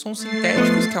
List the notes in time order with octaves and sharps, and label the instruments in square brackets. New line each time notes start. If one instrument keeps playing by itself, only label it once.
[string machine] A3 A6 C7
[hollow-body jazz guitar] F3 B3 D#5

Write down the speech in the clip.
sons sintéticos, que é